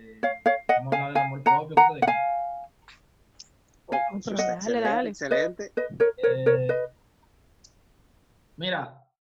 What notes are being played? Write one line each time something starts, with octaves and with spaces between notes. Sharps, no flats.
C#5 F5
C#5 F5
D#5 F#5
F5 G#5
F5 G#5
F#5 A#5
F#5 A#5
F#5
F5 G#5
F5 G#5
D#5 F#5
C#5 F5
B4 D#5
B4 D#5
A#4 C#5
A#4 C#5
A#4 C#5
B4 D#5